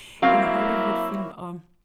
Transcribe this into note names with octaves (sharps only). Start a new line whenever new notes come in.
F#3 A#3 C4 E4 F5